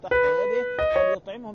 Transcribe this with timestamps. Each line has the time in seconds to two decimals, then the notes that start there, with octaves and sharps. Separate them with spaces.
0.11 B4
0.79 D#5
0.96 C#5